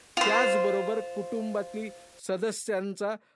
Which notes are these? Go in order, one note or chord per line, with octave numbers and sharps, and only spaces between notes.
F4 C5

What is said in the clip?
त्याचबरोबर कुटुंबातली सदस्यांचा